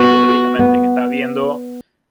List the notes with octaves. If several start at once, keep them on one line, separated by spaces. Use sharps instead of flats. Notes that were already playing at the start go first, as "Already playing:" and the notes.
Already playing: B3 F#4
B3